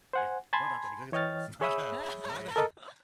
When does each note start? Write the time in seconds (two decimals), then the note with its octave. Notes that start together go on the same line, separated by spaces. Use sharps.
0.13 C5 F#5 G#5
0.53 G#5 A5 B5 C6 G#6
1.12 E3 C#5 D#5 G5 F6 A6
1.61 G#4 C#5 E5 B5 D#6 E6
2.56 A4 A#4 D#5